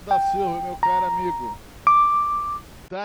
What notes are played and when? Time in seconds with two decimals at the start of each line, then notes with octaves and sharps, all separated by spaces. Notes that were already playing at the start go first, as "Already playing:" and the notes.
0.11 G5
0.83 A#5
1.87 D6